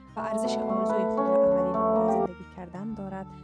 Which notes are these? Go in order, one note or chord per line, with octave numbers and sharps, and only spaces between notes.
A3
B2
A3
B4
C#4
D3
A3
A#3
G4